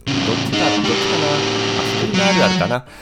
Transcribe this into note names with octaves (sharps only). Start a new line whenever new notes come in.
A2 C#3
G#3 D#4
A2 G3
F#3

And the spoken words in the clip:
どっちから、どっちかな？アスペルガールあるかな